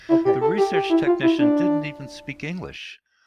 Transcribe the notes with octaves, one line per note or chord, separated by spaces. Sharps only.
E4
G4
A4
G4
G4
E4
F4
E4
D4